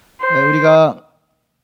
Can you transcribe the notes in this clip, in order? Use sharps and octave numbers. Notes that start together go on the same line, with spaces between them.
C5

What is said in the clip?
우리가